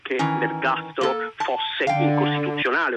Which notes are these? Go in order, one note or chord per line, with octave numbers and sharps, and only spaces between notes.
D#3 E3 C#4
A#3 A4
A5
D3 F5 G5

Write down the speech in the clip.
che l'ergastolo fosse incostituzionale.